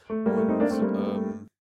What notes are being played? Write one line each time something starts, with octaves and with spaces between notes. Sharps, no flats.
A3
G3 A#3
A3
C4 D#4
A#3 D4
A3 C4
G3 A#3
A3
A3